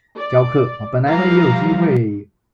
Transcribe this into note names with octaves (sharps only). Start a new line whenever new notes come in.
D5
E3 F3 G3 F5 A#5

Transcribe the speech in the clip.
教课啊。本来呢也有机会，